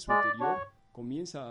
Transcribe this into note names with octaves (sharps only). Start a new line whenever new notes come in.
G#3 D5
D4 F#4 C#5